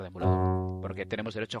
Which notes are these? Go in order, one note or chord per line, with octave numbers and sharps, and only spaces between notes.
F#2